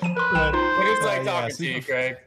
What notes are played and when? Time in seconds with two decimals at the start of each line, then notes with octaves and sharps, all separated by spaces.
0.02 F3 D#7
0.17 A#4 B4 C6
0.35 B1 G5 E7
0.53 D#4 F4 C5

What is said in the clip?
but we just like uh, talking yeah, to you, Craig.